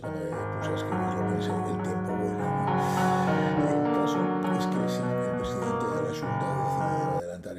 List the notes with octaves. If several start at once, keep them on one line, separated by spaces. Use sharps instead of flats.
D#3
G#1
D#3
F#3
G#2
F#3
F#3
G#2
F#1
F#3
F#3
D#3
D3
A#3
F#3
F#3
B2
B2
B2
A#3
D#3
F#1
F#1
D#3